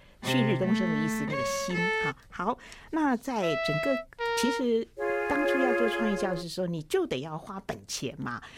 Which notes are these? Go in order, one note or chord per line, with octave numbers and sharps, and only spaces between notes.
C3
A3
C#5
A4
E5
A#4
F4 G#4 C#5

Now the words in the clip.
旭日东升的意思，那个新哈。好，那在整个其实当初要做创业教师的时候，你就得要花本钱嘛。